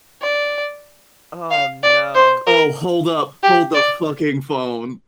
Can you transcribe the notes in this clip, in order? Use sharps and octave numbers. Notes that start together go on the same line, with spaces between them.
D5
F5
D5
C5
A#4
G4
D5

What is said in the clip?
Oh no. Oh, hold up. Hold the fucking phone.